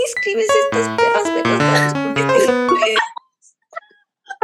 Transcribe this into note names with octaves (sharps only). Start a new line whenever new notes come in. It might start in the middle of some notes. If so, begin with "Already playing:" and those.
B6
C#5
A2
A#4
E4
A#2
D3
C#4
C#3
C5
B3
C#6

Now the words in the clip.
escribes estas perras vergas con este nombre?